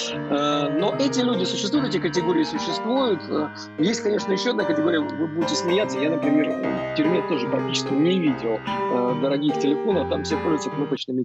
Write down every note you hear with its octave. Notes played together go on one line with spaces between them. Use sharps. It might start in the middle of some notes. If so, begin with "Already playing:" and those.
Already playing: A#3 D5
D2
D#3 D#5
G#4
C3
A#4
A#3 C5
D2
A#3 A#5
G#5
G3
F5
G#2
G#2
A#3
G3
G#2 D5
G#2
G3 C5
C5
C3
D5
C4 D#5
D#5
C2
D#5
G3 G#4
A#4
C3
G#4
C4 G#4
C2
G3
D#3
A#3 G4
F2
G3 G#4
D#3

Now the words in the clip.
Э, но эти люди существуют, эти категории существуют. Э, есть, конечно, еще одна категория, вы будете смеяться. Я, например, в тюрьме тоже практически не видел э, дорогих телефонов, там все пользуются кнопочными